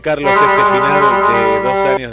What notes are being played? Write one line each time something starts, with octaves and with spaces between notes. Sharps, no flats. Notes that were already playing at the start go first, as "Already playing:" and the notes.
G3
G#3
G3
G#3
G3
G#3
G3
G#3
G3
G#3
G3
G3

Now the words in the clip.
Carlos, este final de dos años